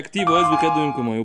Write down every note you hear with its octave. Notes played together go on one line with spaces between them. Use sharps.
F5
D6
F5
C6
G#5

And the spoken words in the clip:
Мою.